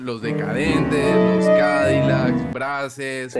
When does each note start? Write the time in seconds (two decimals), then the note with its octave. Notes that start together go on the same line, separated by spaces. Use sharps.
0.23 D3 D#3 G3
0.66 D2 C3 E3 C4 C#4 F#4
1.00 F#3 E4 A4 D#5
1.40 D4 D#5
1.81 F#2 C#3 G#3 E4
2.20 D#2 E3 B3